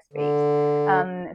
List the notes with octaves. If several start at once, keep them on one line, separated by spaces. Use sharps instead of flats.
D3